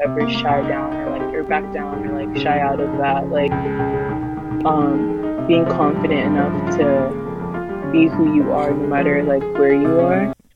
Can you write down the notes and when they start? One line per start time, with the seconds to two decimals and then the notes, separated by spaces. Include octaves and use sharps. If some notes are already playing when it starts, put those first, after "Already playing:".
0.05 C3
0.20 A#3
0.35 A#3
0.49 C#2
0.63 D#4
0.77 D#4
0.92 D#4
1.07 C4
1.20 G4
1.34 G4
1.49 G3
1.63 G4
1.79 G3
1.92 G#2
2.07 D#3
2.21 G#2
2.35 C#3
2.50 F2
2.64 F2
2.78 D#4
2.93 C#3
3.08 F3
3.22 C#3
3.37 F2
3.51 C#2
3.65 G#3
3.79 C#2
3.93 C#3
4.09 D#3
4.23 D#3
4.37 D#3
4.51 D#3
4.66 F2
4.81 D#3
4.94 G#3
5.10 G#3
5.23 D#4
5.38 C3
5.53 C3
5.66 F3
5.81 G3
5.96 G2
6.10 C4
6.24 G2
6.39 F3
6.54 C#3
6.67 F4
6.81 A#3
6.97 C#3
7.11 G#3
7.25 F2
7.40 F2
7.54 F4
7.69 G3
7.82 C#4
7.97 C3
8.12 G2
8.26 G2
8.40 C4
8.55 G3
8.69 C#3
8.83 G#3
8.98 F3
9.13 G#3
9.27 G#4
9.41 G#4
9.55 F4
9.70 G#4
9.85 C3
9.99 C#4
10.12 C3